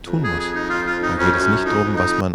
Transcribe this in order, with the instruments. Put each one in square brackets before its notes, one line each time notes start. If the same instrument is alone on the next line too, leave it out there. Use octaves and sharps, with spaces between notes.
[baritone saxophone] F2
[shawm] G#4
G#4
D#4
F4
F4
D#4
[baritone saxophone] F2 [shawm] C#4
[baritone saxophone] F#2 [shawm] C#4
[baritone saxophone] F2 [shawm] D#4
[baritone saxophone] F2
[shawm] D#4